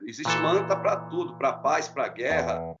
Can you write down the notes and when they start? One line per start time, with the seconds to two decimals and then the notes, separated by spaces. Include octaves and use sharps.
0.25 A#2 E3 A4
2.30 E2